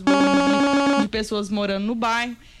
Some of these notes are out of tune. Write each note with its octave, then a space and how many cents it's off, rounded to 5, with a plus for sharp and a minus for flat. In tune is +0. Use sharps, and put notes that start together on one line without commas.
C#4 +15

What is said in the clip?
volume de, de pessoas morando no bairro